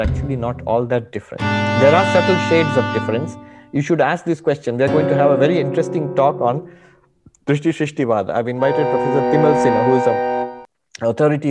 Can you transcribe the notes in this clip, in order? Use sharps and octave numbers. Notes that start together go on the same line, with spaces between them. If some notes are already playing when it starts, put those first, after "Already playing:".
E2 C3
G#2 B2 D4 D5
C#3 F3 F#3 C#4
B2 B3 G5 A#5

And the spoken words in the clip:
actually not all that different. There are subtle shades of difference, you should ask this question. We are going to have a very interesting talk on Drishti Shrishtivada. I've invited Professor Timal Sinha, who is an authority